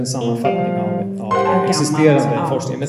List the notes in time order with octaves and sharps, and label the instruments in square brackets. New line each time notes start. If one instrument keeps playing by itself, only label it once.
[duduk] A#2 [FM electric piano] A#3
[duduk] F3 [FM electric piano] G3 [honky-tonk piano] F5
[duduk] G4 [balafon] A#4 C5 F5 [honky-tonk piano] F#5 C6
[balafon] C#5 G#5 A5
[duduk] C#4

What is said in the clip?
en sammanfattning av, av gammalt, existerande ja. forskning. Men